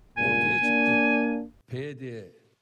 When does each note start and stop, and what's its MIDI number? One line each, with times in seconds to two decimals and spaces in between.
0.17 0.55 37
0.17 0.55 43
0.17 0.55 46
0.17 1.37 80
0.63 1.44 58
0.63 1.44 62